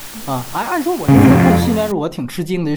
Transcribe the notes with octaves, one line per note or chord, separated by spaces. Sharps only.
C#3
G#2
C3
F2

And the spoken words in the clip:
啊，按按说，我这次在看训练日，我挺吃惊的。